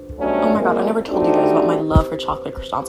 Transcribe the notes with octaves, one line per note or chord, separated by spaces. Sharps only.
B2 F#3 G3 A3 C#4 D4
A#2 F3 G3 G#3 A#3
G3 A3 C4 D4 D#4 F#4